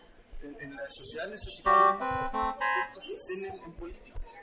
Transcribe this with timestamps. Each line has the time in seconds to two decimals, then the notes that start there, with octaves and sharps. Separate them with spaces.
1.66 G3 F#4 G4
2.00 C4 B4
2.33 A3 C4
2.61 C5 G#5 A#5 B5